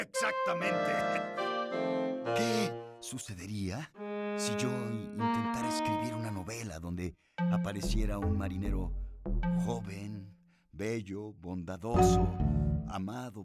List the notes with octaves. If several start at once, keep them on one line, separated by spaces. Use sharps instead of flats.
C5
G#2 D#3 F3 A#3 D4 E5
A#3 F4 G4 C5 D5
D#3 F3 A3 C4
A#2
G#3
A#3
D#4
F3
D#1
F2
F#1
D#1
F3
G#1 F#2 F3 F#4 F#5
A1 D2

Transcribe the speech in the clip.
Exactamente. ¿Qué sucedería si yo intentara escribir una novela donde apareciera un marinero joven, bello, bondadoso, amado